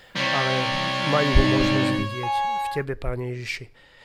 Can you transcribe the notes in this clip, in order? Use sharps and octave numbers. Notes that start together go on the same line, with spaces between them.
C3 G3 C#5
G#2
G#5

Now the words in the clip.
ale majú ho možnosť vidieť v Tebe, Pane Ježiši.